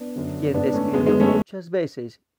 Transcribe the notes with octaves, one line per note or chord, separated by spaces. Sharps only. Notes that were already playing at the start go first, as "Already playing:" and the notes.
Already playing: B3 D4
F#2 D3
G#2 B3 D4
D4
A3 C#4
F#2 D3 G#3 B3
G#3 B3
A3 C#4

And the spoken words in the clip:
quien describió muchas veces